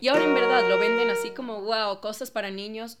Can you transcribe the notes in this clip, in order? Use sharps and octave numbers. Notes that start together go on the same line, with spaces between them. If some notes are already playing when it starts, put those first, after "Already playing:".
F#3 A#4 D#5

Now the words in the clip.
Y ahora en verdad lo venden así como, wow, cosas para niños.